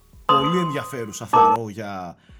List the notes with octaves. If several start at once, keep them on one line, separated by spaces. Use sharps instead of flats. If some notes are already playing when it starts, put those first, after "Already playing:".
C6 D#6
D#4 A#4 A#5 D6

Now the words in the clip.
πολύ ενδιαφέρουσα θαρώ για